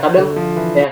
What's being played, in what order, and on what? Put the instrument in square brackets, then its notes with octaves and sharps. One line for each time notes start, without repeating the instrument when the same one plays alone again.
[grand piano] D3
F3
E3